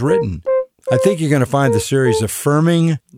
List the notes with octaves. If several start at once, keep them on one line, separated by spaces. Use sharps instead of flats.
A#4
C5
C5
A#4
A4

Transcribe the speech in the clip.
written? I think you're going to find the series affirming.